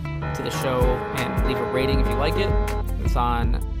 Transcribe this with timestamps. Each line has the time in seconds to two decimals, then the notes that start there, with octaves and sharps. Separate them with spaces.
0.22 F1
0.53 D#2
0.83 G#3
1.14 F1
1.45 G#3
1.75 G#3
2.06 G#3
2.36 G#3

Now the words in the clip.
to the show and leave a rating if you like it. It's on